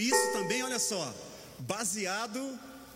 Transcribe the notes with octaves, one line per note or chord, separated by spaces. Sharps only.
G4 G#4 B4 A5 A#6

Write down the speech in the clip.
isso também, olha só, baseado